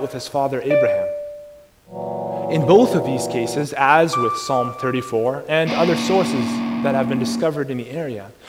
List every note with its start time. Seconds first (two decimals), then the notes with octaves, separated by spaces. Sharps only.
0.71 D5
1.87 A#2 E3 F#3
4.13 D6
5.67 A#3 C#4 D4 E4 F#5